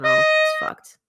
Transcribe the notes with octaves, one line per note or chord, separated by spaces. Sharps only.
D#5